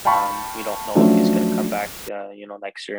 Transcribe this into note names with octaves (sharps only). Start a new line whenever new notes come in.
F5 G5 A5 B5 C#6
F3 F#3 A3 C#4 D4 F4